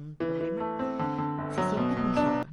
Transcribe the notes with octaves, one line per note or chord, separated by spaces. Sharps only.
E3
E3
A3
C4
D3
D3
G1
F#3
B2
B2
D4